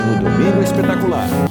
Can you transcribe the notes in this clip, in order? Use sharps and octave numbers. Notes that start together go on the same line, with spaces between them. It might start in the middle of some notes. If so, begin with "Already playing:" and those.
Already playing: A#2 F3 G#3
B3
C#4
C#4
B3
F2 F3 B3
C#3